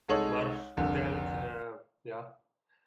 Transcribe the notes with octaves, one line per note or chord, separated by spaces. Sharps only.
C2 G#3 D#4 A4 C#5 F#7
F1 C2 D3